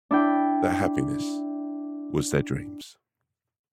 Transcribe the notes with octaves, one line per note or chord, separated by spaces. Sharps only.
D4 E4 G5